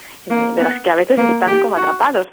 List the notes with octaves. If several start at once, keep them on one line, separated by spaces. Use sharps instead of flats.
A#3
B3
A#3
G4
F#4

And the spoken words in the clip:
eh, de las que a veces están como atrapados.